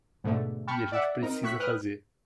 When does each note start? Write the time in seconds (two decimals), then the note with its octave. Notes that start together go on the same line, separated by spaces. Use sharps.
0.24 G#2 B2 D3 A3
0.67 G5 A5 B5 C#6 F6
0.92 D5 E5 F#5
1.22 C4 D#4 A#4
1.43 A2 E5 C#6 F#6 B6
1.59 B4 G5 D#6 F6 F#6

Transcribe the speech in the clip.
E a gente precisa fazer